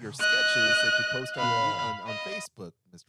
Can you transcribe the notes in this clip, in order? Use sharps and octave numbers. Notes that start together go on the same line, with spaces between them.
D#5 F#6
F5 B5
D#5